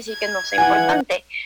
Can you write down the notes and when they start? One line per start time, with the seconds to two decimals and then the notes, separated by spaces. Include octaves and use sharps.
0.11 G#6
0.58 E3 F#5 G#5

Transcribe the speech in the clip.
decir que no sea importante,